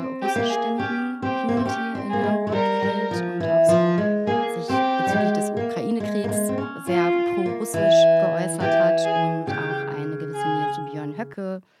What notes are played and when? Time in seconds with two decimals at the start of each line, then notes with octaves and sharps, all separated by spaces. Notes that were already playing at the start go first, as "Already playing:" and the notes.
Already playing: C4
0.22 G4
0.36 A#3
0.50 G#4
0.79 C#4 G4
1.22 C4 G4
1.48 A#3
1.57 C4
1.65 C#4 G4
1.95 C4
2.09 A#3 G#4
2.24 G#3
2.47 G#3
2.52 G3 A#4
2.82 G3
3.11 F3
3.40 E3
3.69 F3
3.98 G#3
4.27 A#3 G#4
4.69 C4 G4
5.07 G3
5.13 G#3
5.57 A#3
6.00 G#3
6.24 A#3
6.29 G#3
6.49 C4
6.58 C#4
6.87 C#4 F4
7.46 A#3
7.74 E3
8.60 E3 G4
9.04 G#4
9.47 C#3 G4
10.34 G#4